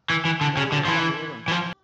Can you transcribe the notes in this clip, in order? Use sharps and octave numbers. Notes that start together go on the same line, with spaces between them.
E3
E3
D3
C#3
D3
F3
E3
E3
F3